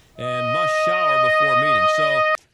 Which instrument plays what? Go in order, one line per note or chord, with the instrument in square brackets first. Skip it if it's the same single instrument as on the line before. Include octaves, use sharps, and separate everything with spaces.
[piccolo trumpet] D#5